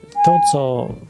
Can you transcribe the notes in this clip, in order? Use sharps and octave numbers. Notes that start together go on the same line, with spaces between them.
G#5